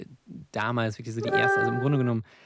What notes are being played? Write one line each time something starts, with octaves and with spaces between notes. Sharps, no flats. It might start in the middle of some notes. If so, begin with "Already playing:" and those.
G#4
D5
G4